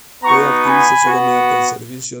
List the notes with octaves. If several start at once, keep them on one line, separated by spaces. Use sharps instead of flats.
B3 D#4 F#4 A#5 C#6
G#5 B5
B3 F#4